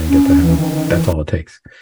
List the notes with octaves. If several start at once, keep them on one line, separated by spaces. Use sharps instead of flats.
C#4
C#4
E3
D#3
D#3
E3